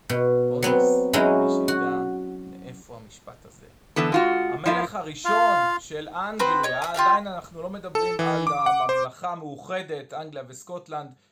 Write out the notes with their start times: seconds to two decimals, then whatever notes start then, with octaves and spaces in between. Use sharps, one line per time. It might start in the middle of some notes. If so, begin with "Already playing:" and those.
0.09 B2
0.63 F#3 B3 C4
1.13 F#3 G#3 C#4 D#4 E4 F#4
1.68 F#4
3.96 D3 E3 B3 A4
4.12 G#3 F4 F#4
4.66 F3 E4 F4
5.25 F4 F5
6.39 C4 F#4 B4 C5
6.63 C#5 D#5
6.82 E5 G#5
6.94 F4 G4 E5 F5
7.95 A4
8.19 E3
8.47 D6
8.66 F#5
8.89 C5